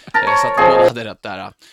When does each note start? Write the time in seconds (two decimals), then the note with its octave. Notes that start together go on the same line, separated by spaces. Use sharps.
0.14 A#4 A5 A#5
0.27 C#5
0.57 F3 C4 G#4 D#5